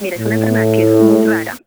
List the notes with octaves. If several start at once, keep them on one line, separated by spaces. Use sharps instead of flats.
A2